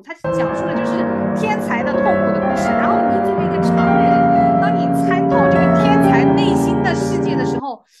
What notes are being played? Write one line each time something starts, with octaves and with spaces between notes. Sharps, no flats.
E3 C5
G#1
A#3
G2
E3
G#1
A#3
C5
G2 C#5
E5
E3
G#1 G5
F5
E5
A#3 F5
G2
G3
F2
A#3
F5
C#3 G5
G3 F5
F2 E5
A#3
C#3
G3
F2 C#5
A#3 E5
C#3 G#5
G3 G5
E2
A#3
C#3
G3
E2